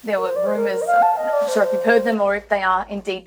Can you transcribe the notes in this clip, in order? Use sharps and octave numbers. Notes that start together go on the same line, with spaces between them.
A#4
C5
D5
C5
A#4
A#4
D#5
F5
A5
D#5
D5
C5
C5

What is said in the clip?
There were rumours, I'm not sure if you've heard them or if they are indeed